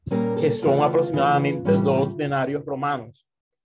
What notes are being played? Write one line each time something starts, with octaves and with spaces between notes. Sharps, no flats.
A#2 G3 A#3 C#4 A#4
A4
C#3 E3 A3 F4
C#3 E3 A3
A2 E3 G3 C#4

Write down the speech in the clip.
que son aproximadamente dos denarios romanos.